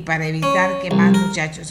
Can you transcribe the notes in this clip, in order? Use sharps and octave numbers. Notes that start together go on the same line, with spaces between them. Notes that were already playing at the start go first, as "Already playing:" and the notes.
C#4
C2
A#4